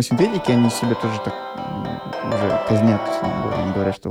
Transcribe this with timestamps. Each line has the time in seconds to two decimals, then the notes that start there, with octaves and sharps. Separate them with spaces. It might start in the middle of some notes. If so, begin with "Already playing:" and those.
0.11 A4
0.18 D4 B4
0.46 G3 B4
0.65 B4
0.74 D4
0.83 C5
1.02 G3
1.30 C4
1.58 G3
1.85 C4
2.13 E3 C5
2.32 D5
2.41 G3 C4
2.50 E5
2.68 E3 D5
2.87 F#4
2.96 G3 C4
3.05 E4
3.24 G3 F#4
3.51 B3 D4 D5
3.79 G3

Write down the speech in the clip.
синтетике, они себя тоже так уже казнят, условно говоря. Они говорят, что